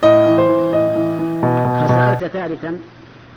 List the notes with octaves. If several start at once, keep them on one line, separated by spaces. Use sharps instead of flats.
A2 D#5
E3
C5
E3
A2 D#5
E3
E3
B2
B2
B2